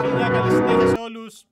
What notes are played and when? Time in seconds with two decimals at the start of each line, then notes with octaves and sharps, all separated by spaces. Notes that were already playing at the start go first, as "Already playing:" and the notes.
Already playing: C#2 B4
0.12 B2 F#3
0.31 B2
0.50 F#3 B3 D#4
0.69 F#2 A#4